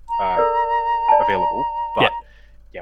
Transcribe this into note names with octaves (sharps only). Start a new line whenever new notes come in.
A#5
A4 A#4 D5
D5 G#5 A5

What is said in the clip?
uh, available, but Yeah. yeah.